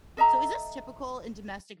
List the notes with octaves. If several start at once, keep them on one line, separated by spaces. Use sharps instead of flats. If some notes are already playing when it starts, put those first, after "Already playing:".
A4 D#5 E5 A#5